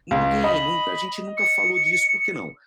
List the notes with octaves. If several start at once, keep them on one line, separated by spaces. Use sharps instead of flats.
C#2
D#5 B5
C#7